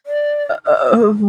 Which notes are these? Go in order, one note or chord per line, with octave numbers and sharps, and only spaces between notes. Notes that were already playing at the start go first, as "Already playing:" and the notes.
D5